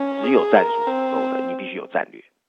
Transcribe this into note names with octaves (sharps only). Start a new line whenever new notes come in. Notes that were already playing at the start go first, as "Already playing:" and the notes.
Already playing: C#4
G#4
A#4
C4